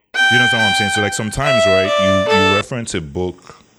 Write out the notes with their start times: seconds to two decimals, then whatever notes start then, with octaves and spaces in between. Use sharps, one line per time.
0.15 G5
0.57 G5
1.43 E5
1.86 D5
2.28 A4